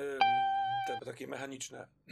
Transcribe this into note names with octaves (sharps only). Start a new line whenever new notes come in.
G5